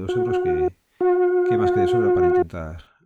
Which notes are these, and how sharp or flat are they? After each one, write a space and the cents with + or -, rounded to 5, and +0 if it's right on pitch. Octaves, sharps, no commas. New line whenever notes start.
F#4 -25
F#4 -45